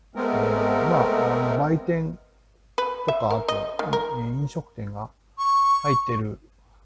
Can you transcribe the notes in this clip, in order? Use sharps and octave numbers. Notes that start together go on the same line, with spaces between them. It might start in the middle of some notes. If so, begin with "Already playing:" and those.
G#3 A3 B3 C4 A#4
B4
E5
A#4
D#5
D#3
A#4
C#6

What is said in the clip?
えー、まあ、あの、売店とか、あと、飲食店が入ってる、